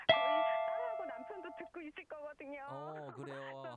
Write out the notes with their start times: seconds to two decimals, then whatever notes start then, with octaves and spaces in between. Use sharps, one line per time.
0.09 E5 F5 A5 D6